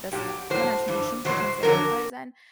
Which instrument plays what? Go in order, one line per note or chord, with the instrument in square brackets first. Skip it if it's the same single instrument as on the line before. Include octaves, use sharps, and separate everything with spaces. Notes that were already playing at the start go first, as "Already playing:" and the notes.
[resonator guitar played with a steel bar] A#2 F#3 G4
A2 F#3 C5
G2 E3 G3
E2 B2 F#3 C5
F2 D3 F#3 A#4